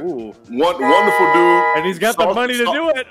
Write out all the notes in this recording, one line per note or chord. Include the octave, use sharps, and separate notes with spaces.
A#4 D#5 G#5 B5